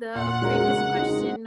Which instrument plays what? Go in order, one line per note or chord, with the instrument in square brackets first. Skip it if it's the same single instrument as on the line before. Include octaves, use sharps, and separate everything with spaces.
[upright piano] A#2 [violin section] F#5
[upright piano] G#3 C#4 F#4 A#4
C#3
G#3 C4 D#4
C#3